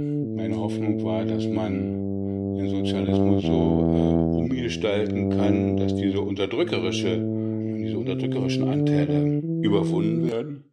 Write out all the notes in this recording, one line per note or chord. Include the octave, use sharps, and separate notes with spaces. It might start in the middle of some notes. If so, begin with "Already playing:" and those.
Already playing: D3
A2
G2
G2
E2
E2
G2
A2
C3
D3
D3
E3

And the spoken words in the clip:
Meine Hoffnung war, dass man den Sozialismus so äh, umgestalten kann, dass diese unterdrückerische, diese unterdrückerischen Anteile überwunden werden.